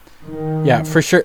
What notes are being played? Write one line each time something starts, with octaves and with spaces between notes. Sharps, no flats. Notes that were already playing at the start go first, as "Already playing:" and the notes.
D#3